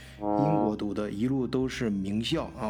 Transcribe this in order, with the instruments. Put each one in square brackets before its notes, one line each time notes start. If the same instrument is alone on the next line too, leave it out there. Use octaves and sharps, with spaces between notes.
[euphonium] G#2